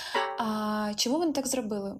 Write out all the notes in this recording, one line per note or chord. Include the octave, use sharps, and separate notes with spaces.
G4 A4 C#5 A#5 B5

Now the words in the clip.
А чому вони так зробили?